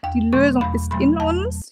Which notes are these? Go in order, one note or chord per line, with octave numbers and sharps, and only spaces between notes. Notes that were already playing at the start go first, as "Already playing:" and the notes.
E2 G5
B2 F#3 A3 C#6
E2 B5
B2 F#3 A3 B5
E2 A5